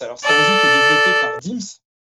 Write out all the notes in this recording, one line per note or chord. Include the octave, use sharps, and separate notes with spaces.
A4 D5